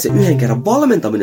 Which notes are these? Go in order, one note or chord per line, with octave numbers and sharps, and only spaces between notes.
C3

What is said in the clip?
sen yhden kerran. Valmentaminen